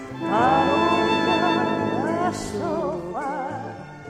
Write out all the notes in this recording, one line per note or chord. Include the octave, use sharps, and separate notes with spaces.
G#1 E4 A5